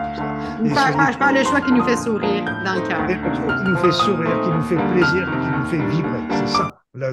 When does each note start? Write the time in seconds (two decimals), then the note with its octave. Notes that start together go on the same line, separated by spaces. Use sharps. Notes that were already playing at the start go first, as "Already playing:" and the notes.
Already playing: D2 F5
0.18 D3 A3
0.44 D#2
0.69 D3 A3 C4
0.95 C2 A#5
1.19 A#2 G3 C4 D#4
1.45 F2 C6
1.62 F6
1.70 D3 F3 A#3 D4
1.80 D#6
1.97 A#2
2.22 F3 A#3 D4
2.47 A2 G6
2.73 A3 C4 D#4
2.98 D2
3.23 C3 D#3 A#3 D4
3.49 C3 F6
3.66 F6
3.75 F3 C4
3.84 D#6
3.99 A#2 D#6
4.26 A3 C4 D#4
4.51 D#2
4.76 D3 G3 A#3
5.02 F2 F6
5.27 C3 D#3
5.53 D#2
5.78 D#3 G3 D4
6.04 D#2
6.29 D3 G3 A#3 D4
6.55 D6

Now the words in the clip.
tout ça? Je parle le choix qui nous fait sourire dans le cœur. Le choix qui nous fait sourire, qui nous fait plaisir, qui nous fait vibrer. C'est ça.